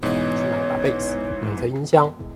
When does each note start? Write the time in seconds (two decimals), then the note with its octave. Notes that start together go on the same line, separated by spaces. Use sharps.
0.03 G#2 B2 E3 C#5 G#5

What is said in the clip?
去买一把贝斯，买一颗音箱，